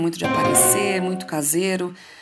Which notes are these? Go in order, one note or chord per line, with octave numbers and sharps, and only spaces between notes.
C4
D#5
F4
F#4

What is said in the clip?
muito de aparecer, é muito caseiro,